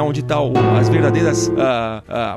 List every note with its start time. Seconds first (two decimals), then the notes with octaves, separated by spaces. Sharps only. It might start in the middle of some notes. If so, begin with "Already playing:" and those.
Already playing: B2
0.55 A2 F3 G#3 F#4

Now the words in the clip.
onde está as verdadeiras uh,